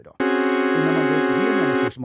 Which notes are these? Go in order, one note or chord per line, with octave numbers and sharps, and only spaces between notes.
C4 C#4 F#4 G#4